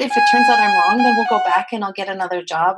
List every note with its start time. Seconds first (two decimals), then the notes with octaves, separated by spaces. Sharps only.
0.13 G#5
0.99 G#5
1.27 F#5